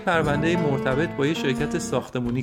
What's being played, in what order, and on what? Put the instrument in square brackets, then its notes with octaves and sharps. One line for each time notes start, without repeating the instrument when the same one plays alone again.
[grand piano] E2 B2 G3 C4
[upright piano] A3
A3
A#3
[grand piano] A#2 G3 C4 E4 A4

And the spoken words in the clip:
پرونده مرتبط با یه شرکت ساختمونی